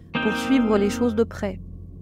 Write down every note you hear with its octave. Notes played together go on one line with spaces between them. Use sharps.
A#3 C4 D#4 G5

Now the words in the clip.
pour suivre les choses de près.